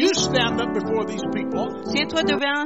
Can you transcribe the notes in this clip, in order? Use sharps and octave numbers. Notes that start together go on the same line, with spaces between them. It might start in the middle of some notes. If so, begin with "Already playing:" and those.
Already playing: E4
D2 D3 F#3 A3
A2 F#3 A3 D4
A2 F#3 A3
A2 E3 G3 C4
A2 E3 G3 A4
A2 E3 G3
A2 E3 G3 G4